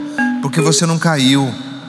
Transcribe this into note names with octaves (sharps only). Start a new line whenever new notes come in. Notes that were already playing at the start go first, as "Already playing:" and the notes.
Already playing: D4
B3
G#4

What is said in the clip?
porque você não caiu.